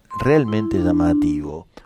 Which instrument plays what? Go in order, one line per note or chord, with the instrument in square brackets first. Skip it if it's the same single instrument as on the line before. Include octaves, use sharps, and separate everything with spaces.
[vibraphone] C6
E4
D4